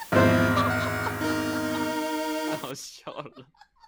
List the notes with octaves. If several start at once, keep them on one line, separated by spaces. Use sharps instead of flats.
G#1 E2 F3 E4 C5
F#5
D#4 A#4